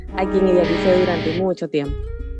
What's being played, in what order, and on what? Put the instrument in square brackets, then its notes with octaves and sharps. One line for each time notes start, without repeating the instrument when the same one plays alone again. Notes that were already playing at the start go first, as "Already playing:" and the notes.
[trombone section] G3 [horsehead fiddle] D#4 G#4
[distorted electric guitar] A2 C3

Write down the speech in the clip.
a quien idealicé durante mucho tiempo.